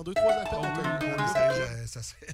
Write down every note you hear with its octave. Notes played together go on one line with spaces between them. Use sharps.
E5
F#5
A5
F#4
C3
D#4
G#3
E5
C5